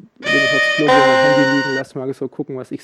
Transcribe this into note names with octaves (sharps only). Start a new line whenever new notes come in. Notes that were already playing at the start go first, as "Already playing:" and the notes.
D5 D#5
C4 A#5 F#6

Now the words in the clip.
wenn ich aufs Klo gehe und mein Handy liegen lasse, mal so gucken, was ich